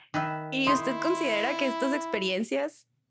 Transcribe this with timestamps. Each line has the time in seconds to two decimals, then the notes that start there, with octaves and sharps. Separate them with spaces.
0.14 D#3 B4 E5
0.67 D#4 E4 C6